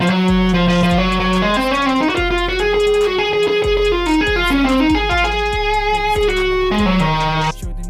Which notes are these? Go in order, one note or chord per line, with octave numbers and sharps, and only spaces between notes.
F3
F#3
F3
F3
F3
F#3
F#3
G#3
C4
C#4
C4
D#4
F#4
F4
F4
F#4
G#4
G#4
F#4
G#4
G#4
G#4
G#4
G#4
F4
D#4
G#4
F4
C#4
C4
D#4
G#4
F4
G#4
G#4
F#4
G#3
F#3
D#3